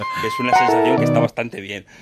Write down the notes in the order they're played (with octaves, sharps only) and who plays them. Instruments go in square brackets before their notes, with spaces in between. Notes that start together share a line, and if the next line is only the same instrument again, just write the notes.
[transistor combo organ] C6
[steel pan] F#5 A#5
[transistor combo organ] E4 A4 A#4
B2 D#3 D5